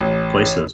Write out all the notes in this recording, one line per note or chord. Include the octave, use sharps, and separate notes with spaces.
A1